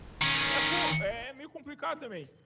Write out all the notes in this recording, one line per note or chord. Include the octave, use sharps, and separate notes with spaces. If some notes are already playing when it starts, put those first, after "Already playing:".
D#3 C#4